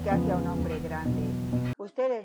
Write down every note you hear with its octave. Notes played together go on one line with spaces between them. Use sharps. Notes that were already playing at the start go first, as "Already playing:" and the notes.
Already playing: E2
C#3 F3 G#3 B3
E2
B2 F#3
B2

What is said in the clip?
que hace a un hombre grande, Ustedes